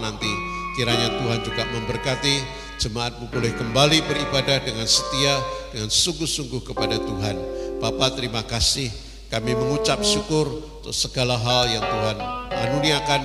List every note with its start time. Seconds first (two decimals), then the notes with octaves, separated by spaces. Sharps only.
0.21 F3 C#6 C#7 D#7
0.90 G3 E4 F#4 G4 D#6 F#7
1.51 A#4 G#6 B6 D#7
3.33 D3 F#3 G#3 F6
4.08 D4 A#4 C#5 G#6
4.94 A3 C5 D5
6.77 C#4 F4 G4 C5
9.36 A3
9.92 G#3
11.50 F#5
11.81 F#3 A3 A#3 G4
12.20 B3
12.51 F#3 C4
12.85 A3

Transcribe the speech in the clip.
nanti. Kiranya Tuhan juga memberkati jemaatmu boleh kembali beribadah dengan setia, dengan sungguh-sungguh kepada Tuhan. Bapak terima kasih kami mengucap syukur untuk segala hal yang Tuhan anuniakan